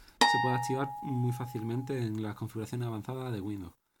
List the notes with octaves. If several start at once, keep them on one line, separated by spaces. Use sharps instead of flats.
G#5 A#5